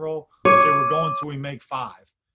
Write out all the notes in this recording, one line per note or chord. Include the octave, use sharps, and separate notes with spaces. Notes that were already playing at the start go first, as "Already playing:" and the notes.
C#5 D6 D#7